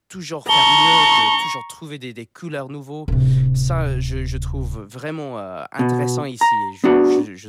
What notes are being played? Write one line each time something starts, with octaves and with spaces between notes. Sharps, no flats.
A5 A#5 C#6 G7
D1 C3
B2
A#5
B3 D4 F#4